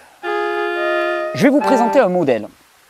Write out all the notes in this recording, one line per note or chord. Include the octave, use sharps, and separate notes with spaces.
F4 G#4
D#5
G3 A5